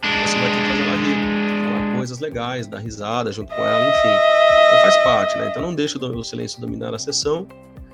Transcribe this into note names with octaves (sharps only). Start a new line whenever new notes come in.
G#3 D4
D#5 E5